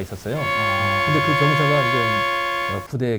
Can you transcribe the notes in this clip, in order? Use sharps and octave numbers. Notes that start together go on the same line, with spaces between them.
F4 C#5